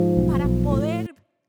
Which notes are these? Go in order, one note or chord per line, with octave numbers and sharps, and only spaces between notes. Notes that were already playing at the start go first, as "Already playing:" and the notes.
Already playing: G#2 F3
B1
B1
A2